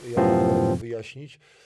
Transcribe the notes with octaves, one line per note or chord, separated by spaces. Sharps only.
F#2 A2 C3 F3 B3 C4